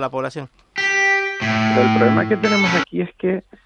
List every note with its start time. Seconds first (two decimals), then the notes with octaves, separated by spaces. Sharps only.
0.78 G4
1.41 A2
2.45 A4
2.65 C#4 B4